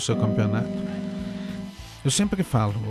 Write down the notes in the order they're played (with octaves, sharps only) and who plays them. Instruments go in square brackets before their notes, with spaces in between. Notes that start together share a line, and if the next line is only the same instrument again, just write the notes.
[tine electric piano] F3 G3 A#3 B3 G4 D#5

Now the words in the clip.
seu campeonato. Eu sempre falo,